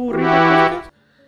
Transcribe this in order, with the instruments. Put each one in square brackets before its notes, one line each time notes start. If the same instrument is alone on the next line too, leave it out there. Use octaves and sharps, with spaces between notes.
[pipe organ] E3 E4 F#4 G4